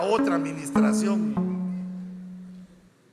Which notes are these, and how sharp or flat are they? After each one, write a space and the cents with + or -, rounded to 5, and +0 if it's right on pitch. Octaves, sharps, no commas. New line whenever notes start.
C#4 +5
A3 -40
F#3 -20